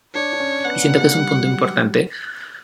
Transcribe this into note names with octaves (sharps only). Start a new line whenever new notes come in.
D4 C#5
D4
C#4
B3 F#5
A#3
A#3
G3
G3
F#3
G3